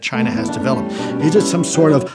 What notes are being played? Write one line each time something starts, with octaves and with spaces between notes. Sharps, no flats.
A3
E2 B3
E4
E2 D4
A3 C#4
G3
B2 D4
C#4
G3 B3 D4
C#4 E4
G3
F#3 G4
F#4
E4